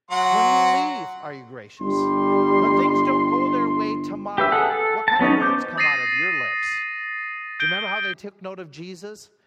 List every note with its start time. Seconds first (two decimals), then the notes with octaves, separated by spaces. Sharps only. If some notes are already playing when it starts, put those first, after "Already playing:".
0.11 F#3 F#5 C6
1.80 G1 G3 C6
4.38 G4 B4 E5
4.52 G#4 A4 F#5
4.70 A4
5.08 A5
5.19 F#3 B3 C#4 D#4
5.41 C5 D6 G6
5.77 D#6 A6 A#6 C7 D#7
7.60 G6 D7 G7